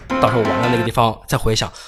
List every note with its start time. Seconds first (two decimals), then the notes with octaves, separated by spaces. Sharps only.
0.10 F3 C4
0.27 A2
0.45 A3 C4
0.63 F3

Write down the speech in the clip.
到时候玩到那个地方再回想，